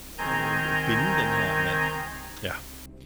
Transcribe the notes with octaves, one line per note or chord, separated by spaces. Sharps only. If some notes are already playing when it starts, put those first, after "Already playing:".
D#3 C4 G#5 A#5 G6